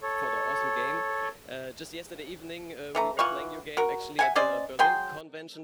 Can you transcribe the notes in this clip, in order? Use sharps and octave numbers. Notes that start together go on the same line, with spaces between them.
A4 C#5
E3 A3 A#5
E3 F4 F#5 C#6
F#4 A#4
E5 F#5 G#5
C#4 C5 D5 D#5
F#3 G#4 G5 C6